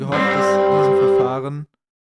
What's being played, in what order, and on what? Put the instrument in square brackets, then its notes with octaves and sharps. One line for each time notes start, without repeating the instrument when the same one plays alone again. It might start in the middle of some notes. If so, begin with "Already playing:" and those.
[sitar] G2 G3 C4